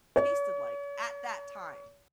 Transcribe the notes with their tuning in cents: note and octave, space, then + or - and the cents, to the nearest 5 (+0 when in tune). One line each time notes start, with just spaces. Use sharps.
C#5 +40